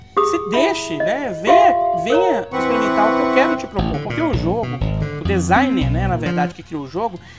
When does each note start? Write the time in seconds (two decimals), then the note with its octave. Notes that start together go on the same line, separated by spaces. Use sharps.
0.17 G4 G#4 D#6
0.54 E4 E5 B5
1.00 D#5
1.47 F4 G4 A4 E5 F5 C6
2.10 A#4 C#5 A#5
2.53 E3 C4 B4 F#5 C#6
3.78 A1
3.93 D3
4.10 A#2
4.33 A#1
4.63 B2
4.81 G#1
5.01 D3
5.25 F2
5.56 C4
5.81 B1
6.12 A#2
6.26 F3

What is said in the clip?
se deixe, né? Venha, venha experimentar o que eu quero te propor, porque o jogo, o designer, né, na verdade, que criou o jogo,